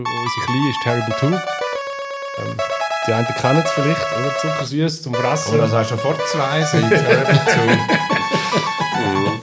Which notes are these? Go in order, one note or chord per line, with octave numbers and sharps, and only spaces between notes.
A5 C#6
B5 D6
A5 C#6
A5 C#6
A5 C#6
E5 G#5
C#5 E5
D5 F#5
D5 F#5
B4 D5
C#5
C#5 E5
C#5 E5
E5 G#5
E5 G#5
E5 G#5
C#5 E5
B4 D5
C#5
C#5
B4 D5
C#5
D5 F#5
E5 G#5
E5 G#5
F#5 A5
G#5 B5
G#5 B5
A5 C#6
B5 D6
A5 C#6
G#5 B5
F#5 A5
A5 C#6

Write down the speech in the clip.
Unsere Kleine ist Terrible 2. Ähm, die einen kennen es vielleicht, oder? Zuckersüß zum Fressen. Aber das hast du schon vor zwei sein, Terrible 2.